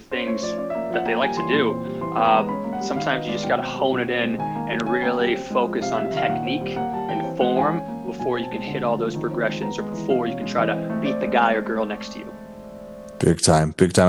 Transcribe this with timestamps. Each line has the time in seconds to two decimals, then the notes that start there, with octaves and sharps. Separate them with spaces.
0.11 C#4 C5
0.27 A3 C#5
0.42 F3 D5
0.58 C#4 D5
0.70 E5
0.75 A#3
0.90 F3 F#5
1.06 A#3 G5
1.22 G3 G#5
1.37 E3 C6
1.53 A#2 C6
1.70 C4
1.85 G3
2.01 E3 C6
2.18 B3
2.25 A#5
2.33 G#3
2.49 C#4 B5
2.64 A#3
2.73 F#5
2.80 G3
2.96 D#3 F5
3.12 B3 D#5
3.27 G#3 D5
3.43 B2 G5
3.59 C4
3.75 G3
3.92 B2
4.08 C4
4.23 G#3
4.38 D#3 G#5
4.55 A#3
4.71 F#3
4.86 C#4 G#5
5.02 A#3 G5
5.18 G3 G5
5.34 C4
5.50 G#3
5.65 F3
5.81 C3 F5
5.94 E5
5.97 G3
6.05 E5
6.13 D#3 F5
6.29 A#2 F#5
6.45 C4
6.61 G3
6.76 A#3 F#5
6.93 G3 A5
7.09 E3 G5
7.24 C4
7.41 G#3 F#5
7.56 E3 G#5
7.71 C#4
7.88 A#3
8.04 F#3
8.19 B2 G#5
8.36 C4
8.43 A5
8.52 G#3
8.67 D3
8.83 A3
8.98 F3
9.15 D#3
9.31 C4
9.47 G#3
9.62 B3 A#5
9.79 G#3
9.94 E3
10.10 B2 F5
10.26 C#4
10.41 G#3
10.58 E3 D#5
10.73 C4
10.90 A3
11.05 C4 D5
11.21 G#3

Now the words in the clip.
things that they like to do. Um, but sometimes you just got to hone it in and really focus on technique and form before you can hit all those progressions or before you can try to beat the guy or girl next to you Big time, big time.